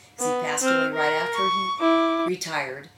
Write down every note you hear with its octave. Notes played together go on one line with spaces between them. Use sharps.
B3
C4 F6
A#4
C#6
E4 D6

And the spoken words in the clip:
because he passed away right after he retired.